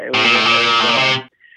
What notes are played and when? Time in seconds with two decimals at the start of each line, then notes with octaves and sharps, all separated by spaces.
0.14 A2
0.24 A#2
0.35 A2
0.46 A#2
0.80 A2
0.89 A#2
0.98 C3